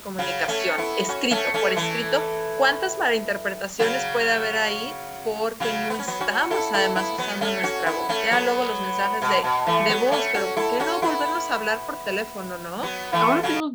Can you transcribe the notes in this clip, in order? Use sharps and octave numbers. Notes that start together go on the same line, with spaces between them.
C#3 F#3
A3 C#4
B3 E4
C#4 F#4
A3 C#4
A3 C#4
E3 A3
C#3 F#3
C#3 F#3
B3
C#4
F#3 B3
C#4 F#4
E4 A4
E4 A4
B3 E4
F#3 B3
A3 C#4
C#4 F#4
B3 E4
A3 C#4
F#3 B3
B2
B2
E3 A3
F#3 B3
A3 C#4
C#4 F#4
E4 A4
C#4 F#4
B3 E4
F#3 B3
E3 A3
C#3 F#3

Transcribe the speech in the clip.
comunicación, escrito, por escrito, ¿cuántas malinterpretaciones puede haber ahí? Porque no estamos además usando nuestra voz. Ya luego los mensajes de, de voz, pero ¿por qué no volvernos a hablar por teléfono, no? Ahora tenemos